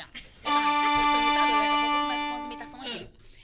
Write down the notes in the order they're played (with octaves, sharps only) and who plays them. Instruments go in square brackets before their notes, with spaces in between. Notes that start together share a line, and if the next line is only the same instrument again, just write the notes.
[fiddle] D4 D5